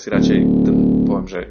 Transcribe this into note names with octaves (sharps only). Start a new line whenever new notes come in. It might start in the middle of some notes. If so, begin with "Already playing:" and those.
D1